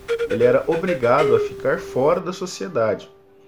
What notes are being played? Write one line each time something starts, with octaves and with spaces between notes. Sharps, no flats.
A#4
A#4
B4
A#4
B4
C5
A#4
G#4